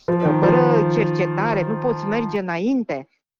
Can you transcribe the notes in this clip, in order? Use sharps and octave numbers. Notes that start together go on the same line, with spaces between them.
F3
D#3
F3